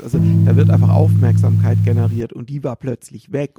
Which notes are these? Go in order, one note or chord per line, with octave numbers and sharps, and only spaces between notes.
G#2 E3